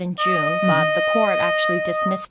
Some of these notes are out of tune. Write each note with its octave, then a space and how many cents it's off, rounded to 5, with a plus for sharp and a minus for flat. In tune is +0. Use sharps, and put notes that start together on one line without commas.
D#5 -10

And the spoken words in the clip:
in June, but the court actually dismissed